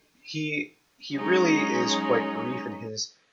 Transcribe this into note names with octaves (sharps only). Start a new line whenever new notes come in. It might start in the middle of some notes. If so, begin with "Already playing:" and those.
F#3 G#3 C#4 D#4